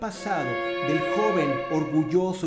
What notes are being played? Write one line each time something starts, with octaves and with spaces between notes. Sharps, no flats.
F4 C#5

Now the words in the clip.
pasado del joven orgulloso